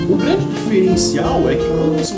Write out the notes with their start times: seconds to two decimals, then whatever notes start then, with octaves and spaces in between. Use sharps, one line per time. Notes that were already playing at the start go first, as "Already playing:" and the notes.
Already playing: D3 F3
0.12 D4
0.39 D3
0.66 A3
0.91 F4
1.17 E3
1.44 A#3
1.70 E3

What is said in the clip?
O grande diferencial é que quando você